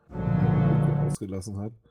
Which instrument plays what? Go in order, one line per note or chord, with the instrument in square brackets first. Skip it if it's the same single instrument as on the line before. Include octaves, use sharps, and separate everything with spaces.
[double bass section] A#1 G#2 B2 D3 F3 F#3